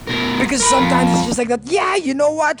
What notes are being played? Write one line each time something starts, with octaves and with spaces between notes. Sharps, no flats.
B2 A#4
A#4 B5
F2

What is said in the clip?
Because sometimes it's just like that, yeah, you know what?